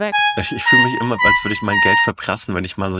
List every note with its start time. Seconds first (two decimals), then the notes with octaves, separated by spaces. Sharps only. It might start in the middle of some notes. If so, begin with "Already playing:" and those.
0.13 G#5
0.66 A#5
1.19 B5
1.72 A#5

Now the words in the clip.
weg. Ich, ich fühle mich immer, als würde ich mein Geld verprassen, wenn ich mal so